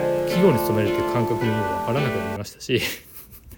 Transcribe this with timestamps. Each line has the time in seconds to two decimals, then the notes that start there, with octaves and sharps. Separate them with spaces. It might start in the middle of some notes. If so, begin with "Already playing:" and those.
Already playing: D3 F3 G#3
0.30 A3 D4 F4 A4
0.86 A3 D4 F4 A4
1.41 A3 D4 G4 B4
1.97 A3 D4 G4 B4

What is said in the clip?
企業に勤めるっていう感覚ももう分からなくなりましたし